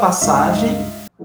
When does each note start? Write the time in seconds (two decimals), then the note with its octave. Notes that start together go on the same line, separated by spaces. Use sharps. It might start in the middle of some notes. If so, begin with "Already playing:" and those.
0.22 C#2 G2 C#3 G#3 D#4 F4 E5 F5